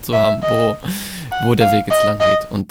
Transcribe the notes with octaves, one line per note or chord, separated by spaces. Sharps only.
E5
D#5
F#5
F5
D#5
D#5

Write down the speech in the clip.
zu haben, wo, wo der Weg jetzt lang geht. Und